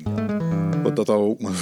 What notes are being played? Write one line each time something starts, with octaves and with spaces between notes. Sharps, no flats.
G#2
A3
G#3
E3
G2
D3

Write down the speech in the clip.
Ja. Wat dat ook